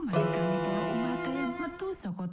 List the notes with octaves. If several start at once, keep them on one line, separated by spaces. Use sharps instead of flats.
D#3 E3 F4 G#4 B4 E5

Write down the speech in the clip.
mandekani para umate metu saka